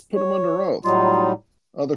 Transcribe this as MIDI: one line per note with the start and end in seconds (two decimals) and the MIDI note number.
0.16 0.68 73
0.85 1.32 45
0.85 1.34 54
0.85 1.32 55
0.85 1.32 63
0.85 1.30 65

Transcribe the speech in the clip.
put them under oath. Other